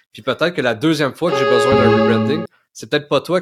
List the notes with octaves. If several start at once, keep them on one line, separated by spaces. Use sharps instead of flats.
G#4 C#5
A2